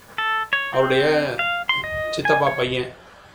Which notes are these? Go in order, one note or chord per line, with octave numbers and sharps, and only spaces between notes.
A4
C#5
C4
F5
C6
D#5
G#5
C#5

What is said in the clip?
அவருடைய சித்தப்பா பையன்